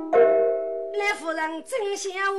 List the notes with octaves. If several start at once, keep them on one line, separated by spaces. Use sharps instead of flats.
G4 A#4 C5 E5 F5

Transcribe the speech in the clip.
来夫人真想